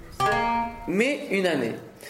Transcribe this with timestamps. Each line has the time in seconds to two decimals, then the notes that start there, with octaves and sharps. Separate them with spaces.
0.20 G4
0.26 G#3
0.32 A#3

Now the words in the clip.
mais une année.